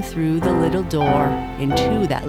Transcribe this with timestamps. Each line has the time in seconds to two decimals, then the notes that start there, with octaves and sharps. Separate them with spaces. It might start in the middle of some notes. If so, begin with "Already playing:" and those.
Already playing: G5
0.41 C2 B2 G3 C4
1.01 G5
1.06 C2 B2 G3 C4 F#5
1.70 E2 C3 E3 G3 B3 F#5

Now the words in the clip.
through the little door into that